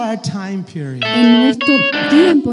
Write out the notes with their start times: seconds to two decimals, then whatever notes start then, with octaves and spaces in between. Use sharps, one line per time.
1.03 A4 E5
1.62 C#5
1.93 G#2 D4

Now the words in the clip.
our time period. En nuestro tiempo,